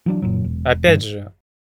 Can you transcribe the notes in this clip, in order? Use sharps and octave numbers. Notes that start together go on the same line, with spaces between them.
E3 F#3 D4
F#1 A#2 F#3
E1
G2